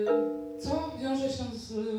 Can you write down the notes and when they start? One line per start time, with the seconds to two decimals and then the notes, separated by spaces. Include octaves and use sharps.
0.07 D4 A#4 B4 E5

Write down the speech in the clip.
co wiąże się z